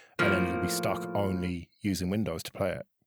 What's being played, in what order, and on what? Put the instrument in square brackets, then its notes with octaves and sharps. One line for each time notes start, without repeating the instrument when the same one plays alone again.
[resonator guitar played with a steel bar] A2 F3 A#3